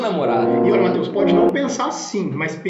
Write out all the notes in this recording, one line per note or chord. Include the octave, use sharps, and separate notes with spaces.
B2 A#3 F4
F#2 F3 G#3 C#4 F4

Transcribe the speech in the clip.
namorada. E olha, Matheus, pode não pensar assim, mas